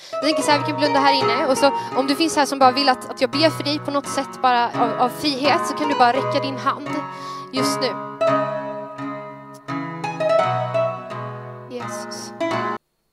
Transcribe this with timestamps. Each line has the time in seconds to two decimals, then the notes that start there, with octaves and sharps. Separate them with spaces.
0.13 E5
0.22 D#5
0.31 C#5
0.41 B4
0.50 B2 F#3 A#4
0.85 A#4
0.96 G#4
1.07 A#4
1.21 A#2 F#3 G#4
1.56 A#4
1.91 C#3 F#3 G#4
2.62 A#2 G#3
3.33 B2 F#3
4.04 A#2 F#3
4.74 C#3 E3 G#3
5.44 A#2 G#3 F#4
5.84 A#4
5.91 B4
6.15 B2 G#3
6.86 C#3 F#3 C#5
7.56 C#3 G#3
8.21 E5
8.27 C#3 G#3 D#5
8.98 C#3 G#3
9.68 C#3 E3
10.04 G#5
10.20 D#5
10.29 E5
10.39 B2 F#3 F#5
10.74 E5
11.10 B2 G#3
11.80 A#2 G#3
12.40 E4
12.51 A#2 G#3 F#4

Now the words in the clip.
Jag tänker så här, vi kan blunda här inne. Och så, om du finns här som bara vill att, att jag ber för dig på något sätt bara av, av frihet, så kan du bara räcka din hand just nu. Jesus.